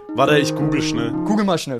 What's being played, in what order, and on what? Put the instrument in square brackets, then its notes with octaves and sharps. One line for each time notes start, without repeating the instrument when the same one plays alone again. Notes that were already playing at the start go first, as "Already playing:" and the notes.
Already playing: [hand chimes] G#4
D#4
[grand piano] D#3 [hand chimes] C5
[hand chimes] G#4
[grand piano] D#3 [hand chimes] D#4
[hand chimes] D#4
[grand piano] C#3 [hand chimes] G#4
[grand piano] F3 [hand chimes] D#4